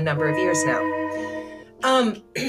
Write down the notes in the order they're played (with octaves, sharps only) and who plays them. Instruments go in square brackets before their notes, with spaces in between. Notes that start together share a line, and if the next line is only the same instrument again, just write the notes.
[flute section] D#4 B4 D#5